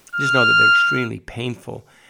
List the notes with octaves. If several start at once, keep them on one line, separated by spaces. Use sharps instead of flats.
F6